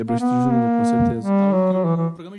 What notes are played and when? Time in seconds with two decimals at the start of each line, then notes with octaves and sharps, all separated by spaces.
0.08 A#3
0.20 B3
0.52 A#3
1.19 G3
1.52 F#3
1.73 F#3
1.85 E3
1.97 E3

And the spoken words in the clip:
é bruxo do Júnior, né? Com certeza. Tá, o- que no programa